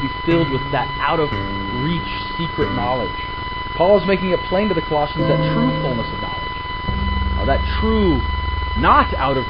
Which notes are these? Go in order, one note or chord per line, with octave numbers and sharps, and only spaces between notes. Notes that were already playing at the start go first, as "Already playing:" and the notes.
C#3
G2
G2
D#3 A3 C#4 E4 C5
B1 E2 B2 G3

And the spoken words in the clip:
be filled with that out of reach secret knowledge. Paul is making it plain to the Colossians that true fullness of knowledge, uh, that true, not out of